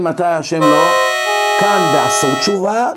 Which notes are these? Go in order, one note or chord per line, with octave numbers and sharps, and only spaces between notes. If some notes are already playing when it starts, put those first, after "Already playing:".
F#4 C5 D#5 E5
G#4